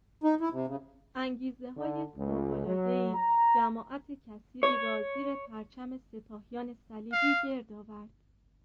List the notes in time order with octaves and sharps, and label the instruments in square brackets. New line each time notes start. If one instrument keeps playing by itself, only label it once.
[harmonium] D#4
E4
C3
C#3
[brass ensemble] D3
C#2
F#3
A#5
[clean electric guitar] C#5
[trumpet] F5